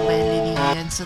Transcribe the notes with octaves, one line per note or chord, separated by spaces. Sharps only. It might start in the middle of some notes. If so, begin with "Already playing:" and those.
Already playing: A2
C#3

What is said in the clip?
belli di Enzo